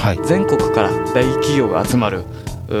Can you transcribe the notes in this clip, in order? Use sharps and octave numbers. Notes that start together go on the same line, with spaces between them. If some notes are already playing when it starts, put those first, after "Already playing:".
D#4 E4 G4 A4